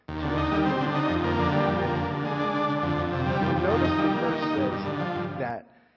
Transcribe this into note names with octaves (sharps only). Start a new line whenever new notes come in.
D#2
D3
D#4
G3
C4
D3
D#4
F2
A#3
D3
G3
F2
A#3
D3
D3
G#3
D4
D3
D3
F2
F2
C3
G3
F2
F2
D#3
D#4
G3
A#3
D#3
D#4
G2
G2
D3
F3
G2